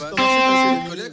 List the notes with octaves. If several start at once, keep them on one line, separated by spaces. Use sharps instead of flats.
C4